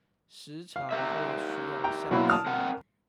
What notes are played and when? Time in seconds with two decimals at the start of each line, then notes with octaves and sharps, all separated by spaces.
0.76 F5
0.91 G4 A#4 E5
1.84 G5 A#5
2.11 B2 F#3 A#3 D4 E4 B5
2.30 A5 D#6 F6
2.46 C4 A#4 F#5